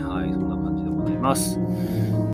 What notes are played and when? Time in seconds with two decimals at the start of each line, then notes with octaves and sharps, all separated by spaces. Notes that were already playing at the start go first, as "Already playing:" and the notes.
Already playing: D#2 C#4
0.13 F#3
0.41 D#2
0.70 D#3
0.98 A#1 D#4
1.27 F#3
1.56 A#1
1.85 A2
2.13 D#4